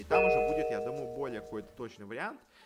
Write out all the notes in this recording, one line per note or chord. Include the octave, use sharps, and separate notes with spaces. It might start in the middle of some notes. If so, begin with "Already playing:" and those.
G#4 A#4 D#5 F#5 D#7 E7